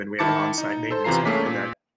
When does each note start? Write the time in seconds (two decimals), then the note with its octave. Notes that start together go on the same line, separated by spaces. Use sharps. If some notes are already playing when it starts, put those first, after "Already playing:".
0.19 D#3 E4 A5 D6 A6 C#7
0.58 D#4
0.91 A4 C5
1.04 E2 C3 E3 F4 A#5 C7
1.25 A3 A#3 C#4 G#4 D6 B6
1.46 A#2